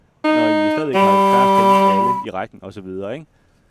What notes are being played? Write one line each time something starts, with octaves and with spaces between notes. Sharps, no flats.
D#4
G3 B5